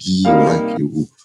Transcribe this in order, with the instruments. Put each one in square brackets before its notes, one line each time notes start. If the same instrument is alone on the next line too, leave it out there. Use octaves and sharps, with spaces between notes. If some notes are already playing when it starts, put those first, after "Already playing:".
[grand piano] C3 G3 A#3 D#4 F5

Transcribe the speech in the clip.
voilà, ou,